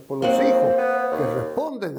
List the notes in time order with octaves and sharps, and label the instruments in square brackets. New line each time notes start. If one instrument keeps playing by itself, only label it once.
[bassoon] D#2 [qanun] A#3 C4 F#5 [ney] C5
[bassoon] B3
D#2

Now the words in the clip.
por los hijos que responden